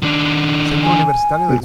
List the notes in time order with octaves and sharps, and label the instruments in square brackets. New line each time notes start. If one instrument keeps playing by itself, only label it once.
[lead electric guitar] D#3 D4
[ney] G#5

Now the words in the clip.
Centro Universitario El del